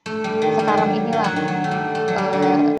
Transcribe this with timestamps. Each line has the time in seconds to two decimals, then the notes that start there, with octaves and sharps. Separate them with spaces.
0.06 A3
0.24 G3
0.42 D#3
0.59 G3
0.68 D#3
0.77 F#3
1.13 D#3
1.24 F#3
1.36 D#3
1.48 F#3
1.64 A3
1.71 G3
1.95 A3
2.08 F#3
2.18 G3
2.33 D3
2.42 D#3